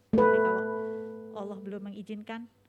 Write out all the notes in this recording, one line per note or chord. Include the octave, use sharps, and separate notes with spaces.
A3 B4